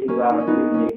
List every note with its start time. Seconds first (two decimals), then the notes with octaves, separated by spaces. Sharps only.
0.08 A#3 C#4
0.30 D#4
0.40 C#4
0.47 B3 D#4
0.74 C#4